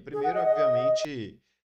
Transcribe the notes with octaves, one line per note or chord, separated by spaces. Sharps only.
G#4
F#5
D#5
D#5